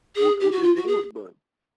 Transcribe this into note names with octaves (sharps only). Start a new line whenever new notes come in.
G#4
G4
F#4
F4
F#4
G#4